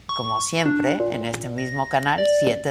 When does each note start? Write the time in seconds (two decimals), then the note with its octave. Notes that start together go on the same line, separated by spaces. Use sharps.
0.09 C#6
0.66 D4
1.00 A#2
1.58 A#6
2.18 D5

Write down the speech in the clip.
como siempre, en este mismo canal, 7